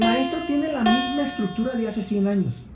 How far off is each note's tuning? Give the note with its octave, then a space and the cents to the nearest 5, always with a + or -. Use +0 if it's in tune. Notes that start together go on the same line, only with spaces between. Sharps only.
F4 -15
F4 +45